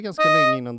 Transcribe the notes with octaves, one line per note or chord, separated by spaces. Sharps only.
D#5